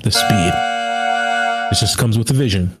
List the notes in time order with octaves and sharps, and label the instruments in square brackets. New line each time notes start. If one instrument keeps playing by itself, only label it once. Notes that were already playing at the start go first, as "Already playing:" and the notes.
[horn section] A#3 D5 F#5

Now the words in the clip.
the speed. It just comes with the vision.